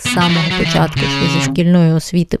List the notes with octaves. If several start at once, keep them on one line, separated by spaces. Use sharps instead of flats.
B3
B3
E3
F#3
F#3
E3
C#3